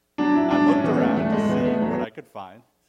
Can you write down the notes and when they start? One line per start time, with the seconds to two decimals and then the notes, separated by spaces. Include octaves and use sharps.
0.18 F#3 D4
0.35 E4
0.51 G#2 D4
0.68 C#4
0.84 E2 B3
1.00 A3
1.16 E2 A3
1.33 G#3
1.49 E2 B3
1.65 A3
1.82 F#3 B3